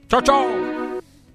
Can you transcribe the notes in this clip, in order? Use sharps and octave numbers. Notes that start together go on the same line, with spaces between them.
B3 D#4 F#4